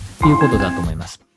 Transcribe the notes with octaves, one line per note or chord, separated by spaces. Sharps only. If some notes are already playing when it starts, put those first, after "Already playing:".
E4 C6
C4
C4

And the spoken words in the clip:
いうことだと思います。